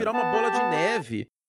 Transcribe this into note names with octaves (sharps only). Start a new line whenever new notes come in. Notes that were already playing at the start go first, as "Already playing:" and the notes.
B3 A5
G4
B3
G4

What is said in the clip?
virar uma bola de neve